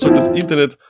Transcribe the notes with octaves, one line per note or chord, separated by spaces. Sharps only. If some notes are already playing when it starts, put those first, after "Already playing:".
F3 C4 E4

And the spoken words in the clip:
sollte das Internet